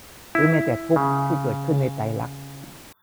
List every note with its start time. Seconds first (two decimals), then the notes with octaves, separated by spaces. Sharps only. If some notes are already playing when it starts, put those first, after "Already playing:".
0.35 E4
0.96 C#3